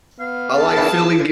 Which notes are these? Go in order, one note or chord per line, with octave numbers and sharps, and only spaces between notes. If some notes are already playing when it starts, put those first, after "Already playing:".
B3 F5
G#4 A5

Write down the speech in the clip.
I like Philly.